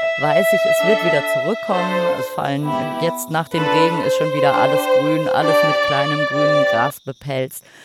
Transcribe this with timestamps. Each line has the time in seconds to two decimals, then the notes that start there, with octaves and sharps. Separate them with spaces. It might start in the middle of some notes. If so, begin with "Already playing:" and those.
Already playing: E5
0.77 D4 A4
1.69 D4 F4 A4 C5
2.62 B3 E4 G4
3.54 D4 F4 A4 B4
4.01 C5
4.47 D4 G4
5.39 D4 G4 D5
6.32 C4 G4 D5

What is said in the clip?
weiß ich, es wird wieder zurückkommen. Es fallen jetzt nach dem Regen ist schon wieder alles grün, alles mit kleinem grünem Gras bepelzt.